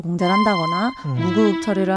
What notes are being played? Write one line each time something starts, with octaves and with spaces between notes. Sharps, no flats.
C6
E4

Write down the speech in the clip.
네. 공제를 한다거나 음. 무급 처리를